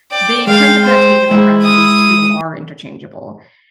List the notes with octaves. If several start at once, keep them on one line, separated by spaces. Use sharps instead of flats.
D5 G5
G#3 F5 G5
C5
G#3 E4 G5
D#6